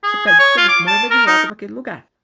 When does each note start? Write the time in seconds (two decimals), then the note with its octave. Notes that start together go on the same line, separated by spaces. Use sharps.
0.03 G#4
0.27 G#5
0.39 C#5
0.57 F4
0.68 D6
0.87 A5
1.10 A#4
1.27 D#4